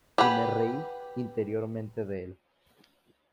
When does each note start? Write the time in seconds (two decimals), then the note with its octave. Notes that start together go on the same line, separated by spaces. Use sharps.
0.18 G4 G#4 B4 F#5 B5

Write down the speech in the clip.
y me reí interiormente de él.